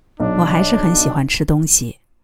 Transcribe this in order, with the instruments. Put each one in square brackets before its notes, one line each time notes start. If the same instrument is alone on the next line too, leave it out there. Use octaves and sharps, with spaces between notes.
[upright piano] B1 [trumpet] D4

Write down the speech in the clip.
我还是很喜欢吃东西，